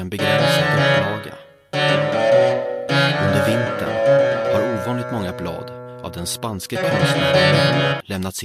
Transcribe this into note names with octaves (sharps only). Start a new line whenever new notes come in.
D3 F#3
C#3 E3
D3
C#3 E3
D3 F#3
F#2
G#2
A2
B2
C#3 E3
D3
C#3
B2
G#2
A2
C#3
B2
A2
B2
F#3
E3
D3
C#3 E3
C#3 E3
D3 F#3
C#3 E3
C#3 E3